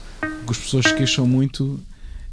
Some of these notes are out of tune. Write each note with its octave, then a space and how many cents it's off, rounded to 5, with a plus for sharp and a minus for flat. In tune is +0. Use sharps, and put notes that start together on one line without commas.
D#4 -5
D#4 +20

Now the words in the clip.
que as pessoas se queixam muito